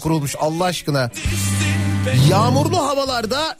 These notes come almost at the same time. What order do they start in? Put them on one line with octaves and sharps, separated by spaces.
E2 G#2 D3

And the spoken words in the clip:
kurulmuş Allah aşkına. Yağmurlu havalarda